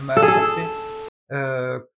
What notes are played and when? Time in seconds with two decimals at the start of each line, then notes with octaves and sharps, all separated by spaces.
0.17 A4
0.22 G#4
0.28 A4